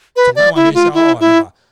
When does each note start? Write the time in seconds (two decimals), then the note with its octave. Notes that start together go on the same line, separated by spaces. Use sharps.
0.16 B4
0.36 D5
0.55 E4
0.75 F4
0.94 E4
1.20 E4